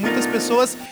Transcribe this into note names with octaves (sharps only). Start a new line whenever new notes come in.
A3 B3 D4 D#4 F4 A#4